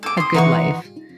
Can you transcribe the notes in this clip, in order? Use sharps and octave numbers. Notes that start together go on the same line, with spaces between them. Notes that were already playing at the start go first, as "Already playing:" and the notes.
A4 D6
C6 D#6 C7
E3 D#4 B4 E5 F#5 C#6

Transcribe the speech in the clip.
a good life.